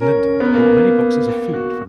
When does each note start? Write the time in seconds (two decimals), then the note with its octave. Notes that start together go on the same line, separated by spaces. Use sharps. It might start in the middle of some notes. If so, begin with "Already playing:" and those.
Already playing: C#4 A#4
0.40 B3
0.53 A#3
0.66 A#3
1.53 F#4